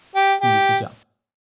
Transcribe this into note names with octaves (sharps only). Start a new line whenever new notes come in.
G4
G4